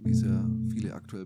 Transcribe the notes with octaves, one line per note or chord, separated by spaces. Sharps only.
F#2 B2 A3